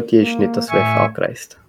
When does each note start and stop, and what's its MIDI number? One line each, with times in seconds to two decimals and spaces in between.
0.18 0.64 58
0.70 1.05 45
0.70 1.05 76
0.70 1.05 80
0.70 1.05 85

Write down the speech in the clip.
die ist nicht das WF angereist.